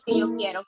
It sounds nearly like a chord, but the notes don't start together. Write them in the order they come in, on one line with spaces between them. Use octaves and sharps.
A3 A#3 E4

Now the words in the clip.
que yo quiero.